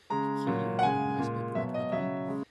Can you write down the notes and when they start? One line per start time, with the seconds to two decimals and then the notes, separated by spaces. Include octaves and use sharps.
0.10 C#3 G#3 A#5
0.46 A#2 F#3
0.79 F#5
0.82 C#3 G#3 G#5
1.19 A#2 G#3
1.55 B2 F#3 E5
1.74 D#5
1.92 C#3 F#3 E5
2.28 C#3 G#3